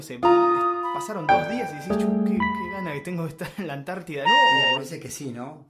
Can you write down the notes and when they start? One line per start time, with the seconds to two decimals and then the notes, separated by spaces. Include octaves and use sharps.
0.23 F4 A#5 D#6
0.83 B5
1.29 G5
1.90 G3 A3 G#4
2.40 B5 B6
4.25 A#5